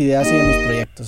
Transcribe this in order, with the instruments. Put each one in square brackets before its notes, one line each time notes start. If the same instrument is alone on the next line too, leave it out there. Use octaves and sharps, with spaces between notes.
[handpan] A#3 D#4 G4 [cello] D#5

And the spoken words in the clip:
ideas y de mis proyectos.